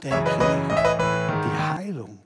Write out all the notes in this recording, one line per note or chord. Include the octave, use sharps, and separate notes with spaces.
F#2 C#3 E3 C#5 E5
B4 D#5
F#2 C#3 E3 B4 D#5
A2 E3 D#5
E5
B4 D#5
A2 E3 B4
G#2 D#3
D#3